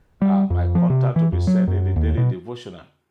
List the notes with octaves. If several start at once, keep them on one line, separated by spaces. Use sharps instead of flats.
G3
F2
F3
C3
E3
F2
F#3
F#2
D#2
B2